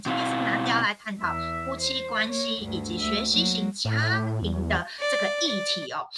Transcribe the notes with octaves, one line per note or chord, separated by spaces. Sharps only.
B2 C4 E4 F5
E2 E5
C5
A#3 C#5
D2 G2
D2 E5
F#3 A#3
A2
E2
D5
D5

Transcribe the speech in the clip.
今天是难得要来探讨夫妻关系以及学习型家庭的这个议题哦。